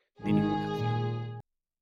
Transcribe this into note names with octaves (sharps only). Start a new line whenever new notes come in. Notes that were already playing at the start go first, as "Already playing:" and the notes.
G#1 G#2 D#3 G#4
A#2